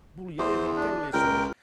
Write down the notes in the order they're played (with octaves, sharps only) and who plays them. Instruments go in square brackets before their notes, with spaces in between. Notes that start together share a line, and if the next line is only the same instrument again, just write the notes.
[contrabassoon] E2 [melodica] C5
[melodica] D4
[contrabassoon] C#2 [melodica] A#4 G5